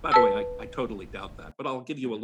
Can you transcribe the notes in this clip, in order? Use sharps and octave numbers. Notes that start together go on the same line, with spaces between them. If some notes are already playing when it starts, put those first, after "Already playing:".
B4 A5 E6